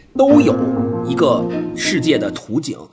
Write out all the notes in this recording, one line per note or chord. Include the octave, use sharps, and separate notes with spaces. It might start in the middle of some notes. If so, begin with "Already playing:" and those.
C4
A#2
C4
C4
A#2
F3
F3
F3
F3
D#4
F3
D#4
F3
D#4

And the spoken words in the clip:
都有一个。世界的图景，